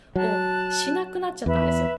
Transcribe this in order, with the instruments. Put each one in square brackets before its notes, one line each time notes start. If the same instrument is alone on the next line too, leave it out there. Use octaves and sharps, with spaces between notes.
[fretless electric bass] F#3 [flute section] A5 F#6
[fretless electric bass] E2 [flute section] B4 E5